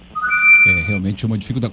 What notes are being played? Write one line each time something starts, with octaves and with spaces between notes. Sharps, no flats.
D#6
F#6
D7